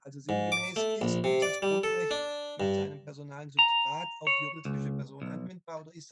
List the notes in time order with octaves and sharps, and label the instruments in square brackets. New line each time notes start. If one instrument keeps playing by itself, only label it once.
[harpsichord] G#2
D6
A3
A#1
C3
D5
G3
A4
D4
G2
[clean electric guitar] A#5
C#5
C#2
B1